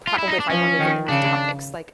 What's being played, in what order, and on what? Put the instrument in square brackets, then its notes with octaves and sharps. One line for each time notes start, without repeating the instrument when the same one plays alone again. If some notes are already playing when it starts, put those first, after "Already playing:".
[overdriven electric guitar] F4
E4
D#4
D4
[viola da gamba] F3 [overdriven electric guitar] C#4
[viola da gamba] D#3
[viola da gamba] C#3 [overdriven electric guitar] D4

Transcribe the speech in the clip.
probably if I wanted with enough topics, like